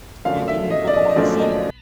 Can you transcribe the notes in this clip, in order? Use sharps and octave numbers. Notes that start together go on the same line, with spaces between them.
F#2 D3 F3 A3 D4 F5
E5
D#5
D5
D#5
D#5
F#2 D3 F3 A3 D4 D5
D#5